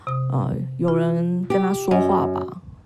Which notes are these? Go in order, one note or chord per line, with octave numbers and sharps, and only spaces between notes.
C3 D#6
F4
G4
F#2 D#5